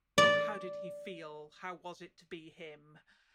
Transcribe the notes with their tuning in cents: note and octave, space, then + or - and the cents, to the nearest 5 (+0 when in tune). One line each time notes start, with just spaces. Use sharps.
D5 -10